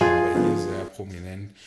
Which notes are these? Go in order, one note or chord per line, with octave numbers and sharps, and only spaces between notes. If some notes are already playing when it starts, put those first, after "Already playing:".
F2 F4 G#4
D3 F3 B3